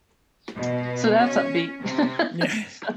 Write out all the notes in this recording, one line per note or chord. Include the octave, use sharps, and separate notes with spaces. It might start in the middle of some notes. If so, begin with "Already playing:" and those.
B2
C#4
C3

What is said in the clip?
So that's upbeat.